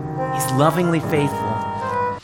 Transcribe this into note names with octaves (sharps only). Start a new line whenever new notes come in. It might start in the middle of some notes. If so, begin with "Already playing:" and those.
Already playing: F#1 F2 C3 D#3 F#3
C4
C#4
E4
F4
A1 G2 E3 G#3
A#4
A#4
C5
B4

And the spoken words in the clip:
He's lovingly faithful.